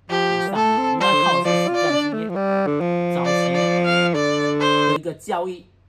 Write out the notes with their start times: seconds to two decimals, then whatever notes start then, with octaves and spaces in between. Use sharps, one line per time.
0.10 F3 G4
0.48 G3
0.55 A3 A4
0.78 C4
1.00 G3 C5
1.14 D3
1.23 F3
1.45 F3 D5
1.68 F4
1.76 D5
1.90 D4
2.13 A3
2.29 F3
2.36 G3
2.67 D3
2.81 F3
3.25 D5
3.56 D5
3.85 F5
4.15 D3 D5
4.61 C5